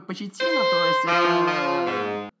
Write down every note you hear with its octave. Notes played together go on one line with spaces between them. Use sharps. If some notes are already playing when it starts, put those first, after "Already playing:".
C5
F3
F3
G#2